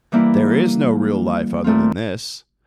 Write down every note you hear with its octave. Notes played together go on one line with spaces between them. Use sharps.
E3 G3 A#3 E4
A#2 A3 C4 F4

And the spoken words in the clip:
There is no real life other than this.